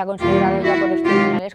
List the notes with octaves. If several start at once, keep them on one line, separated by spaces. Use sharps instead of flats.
E2 B2 G3 A#3 F4 G4
E4 F#4
C3 D#3 G#3 F4 G4